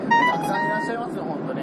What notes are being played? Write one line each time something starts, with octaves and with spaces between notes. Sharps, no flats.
A#5
B5
G#5
G#5
A#5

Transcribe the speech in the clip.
ねたくさんいらっしゃいますよ、本当に。